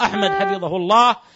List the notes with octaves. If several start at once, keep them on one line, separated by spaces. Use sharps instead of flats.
G4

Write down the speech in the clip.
أحمد حفظه الله